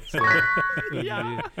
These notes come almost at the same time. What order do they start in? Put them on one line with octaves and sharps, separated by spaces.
G#6 C#6 A#6 F#6 B6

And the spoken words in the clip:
So, ja.